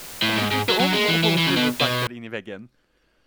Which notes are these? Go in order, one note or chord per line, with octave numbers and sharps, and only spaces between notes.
A2
G#2
G#2
F#3
F#3
G#3
E3
E3
E3
C#3
B2
B2